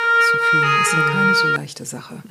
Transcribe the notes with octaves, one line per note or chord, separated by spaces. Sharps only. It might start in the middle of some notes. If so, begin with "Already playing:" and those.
Already playing: A#4
A#4
G#4
A#4
A#4